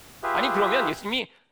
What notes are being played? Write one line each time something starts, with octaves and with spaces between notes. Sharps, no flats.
F4 G4 G#4 B4 E5